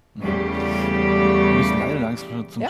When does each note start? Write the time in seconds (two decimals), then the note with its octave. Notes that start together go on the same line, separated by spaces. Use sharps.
0.22 E2 C#3 G3 A3 G4